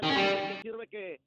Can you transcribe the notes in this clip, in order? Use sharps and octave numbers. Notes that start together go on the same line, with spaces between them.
D#3
C#4
G3